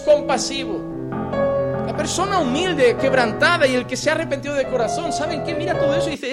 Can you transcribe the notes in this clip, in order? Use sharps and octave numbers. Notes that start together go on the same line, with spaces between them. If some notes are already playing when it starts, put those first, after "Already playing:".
Already playing: F2 C#5
E3
F2
E3
E3
C3
F2
F2 C#5
C3
F2
F2
E2
E2
E2
B2
E2 D#5
B2
B2
B2
B2
B2
B2
B2
E2 E5
E2 F5
B2 F5
E2 E5
C3 D5
D2
C#5
D2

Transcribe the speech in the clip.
compasivo? La persona humilde, quebrantada y el que se ha arrepentido de corazón, ¿saben qué? Mira todo eso y dice,